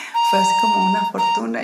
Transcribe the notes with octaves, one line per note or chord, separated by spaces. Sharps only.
A#5
A#5